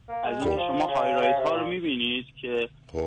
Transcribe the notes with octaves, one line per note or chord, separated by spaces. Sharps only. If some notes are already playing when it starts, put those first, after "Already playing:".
A#3
G#3
G3
F3
C#3
C#3
C3
A#2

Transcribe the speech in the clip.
از اینکه خب. شما های رایت ها رو می‌بینید که خب.